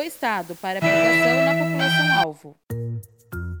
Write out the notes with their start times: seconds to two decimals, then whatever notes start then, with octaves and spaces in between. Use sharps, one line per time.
0.82 E3 E4 D5 E5
1.79 G5